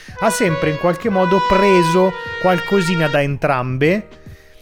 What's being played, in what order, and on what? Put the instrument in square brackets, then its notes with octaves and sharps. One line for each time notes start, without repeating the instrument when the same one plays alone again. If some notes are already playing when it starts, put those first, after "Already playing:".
[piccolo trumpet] B4
C#5
B4
A#4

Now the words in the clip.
ha sempre in qualche modo preso qualcosina da entrambe